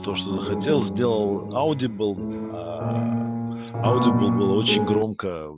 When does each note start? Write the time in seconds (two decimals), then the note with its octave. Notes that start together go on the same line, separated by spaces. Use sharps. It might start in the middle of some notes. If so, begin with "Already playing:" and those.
Already playing: F#2 F#3
0.29 G2 G3
0.45 G#2 G#3
0.61 G2 G3
1.24 G#2 G#3
2.17 A2 A3
2.80 A#2 A#3
3.74 A#2 A#3
3.85 B2 B3
3.94 A#2 A#3
4.68 G#2 G#3